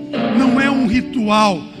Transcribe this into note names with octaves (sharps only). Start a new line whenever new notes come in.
G#3 A#3 C4 A#4 C5 D5